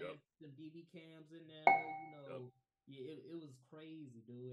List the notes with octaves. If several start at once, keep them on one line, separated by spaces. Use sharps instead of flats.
G5